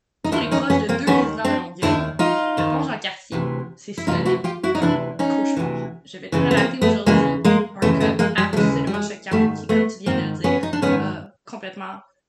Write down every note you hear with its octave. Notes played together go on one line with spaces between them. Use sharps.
D#4
D#2 D#3 D4 E4
C#4 D#4
B3 C#4
A#3 C4
D#2 D#3 B3 C#4
C4 D4
D#2 D#3 D4 E4
D#4 F4
D#2 D#3
D2 C3 E3
E4
D2 C3 E3 D#4 F4
E4 F#4
F4 G4
E4 F#4
D#4
D2 C3 E3 D4 E4
C#4 D#4
D2 C3 E3
D#2 C#3 E3
B3
A#3 C4
A3 B3
D#2 C#3 E3 G#3 A#3
G#3 A#3
D#2 C#3 E3 A3 B3
A3 B3
G#3 A#3
G3
A3
D#2 C#3 E3 G#3
G3
G#3
G#2 D#3 G3 A3
A3 B3
G#2 D#3 A#3 C4
B3 C#4
D#4
D4
G#2 D#3 B3 C#4